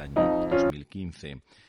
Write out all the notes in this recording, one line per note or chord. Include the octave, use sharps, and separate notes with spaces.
F2 F3 D#4
C#4 F4